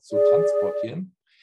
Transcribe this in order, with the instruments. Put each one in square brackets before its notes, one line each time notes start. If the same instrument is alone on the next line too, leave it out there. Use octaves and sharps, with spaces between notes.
[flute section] G#4 D5